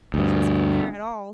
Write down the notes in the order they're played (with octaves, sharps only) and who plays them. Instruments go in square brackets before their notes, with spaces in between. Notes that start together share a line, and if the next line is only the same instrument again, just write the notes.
[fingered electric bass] D2 G2